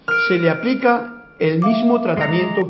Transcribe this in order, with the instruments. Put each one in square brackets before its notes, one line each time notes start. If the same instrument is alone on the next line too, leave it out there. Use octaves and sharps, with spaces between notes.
[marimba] A#4 [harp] F6 D7
[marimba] E5 F5 D6
[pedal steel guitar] G#3 A#5